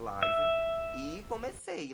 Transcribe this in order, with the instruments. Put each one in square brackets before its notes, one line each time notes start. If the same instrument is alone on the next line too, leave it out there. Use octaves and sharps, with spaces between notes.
[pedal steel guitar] E5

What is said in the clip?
live. E comecei